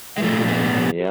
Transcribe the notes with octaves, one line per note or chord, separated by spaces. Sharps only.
G#3
A#2 F3 A3
B3
A#2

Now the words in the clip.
Like he's just been yeah.